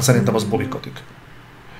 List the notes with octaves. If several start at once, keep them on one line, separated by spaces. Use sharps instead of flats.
G3
F4
G3
C4